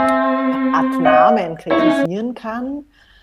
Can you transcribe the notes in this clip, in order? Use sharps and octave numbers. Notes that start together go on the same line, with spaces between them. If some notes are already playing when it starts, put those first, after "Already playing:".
Already playing: C4 E5 G#5
D#5 F#5
E4 C#5 E5
D#4
C#4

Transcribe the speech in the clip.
ad Namen kritisieren kann.